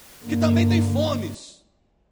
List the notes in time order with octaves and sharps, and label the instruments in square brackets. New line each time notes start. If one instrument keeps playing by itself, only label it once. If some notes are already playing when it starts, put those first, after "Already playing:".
[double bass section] G2 D3 A#3